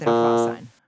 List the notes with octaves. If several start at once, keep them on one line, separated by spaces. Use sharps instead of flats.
A#2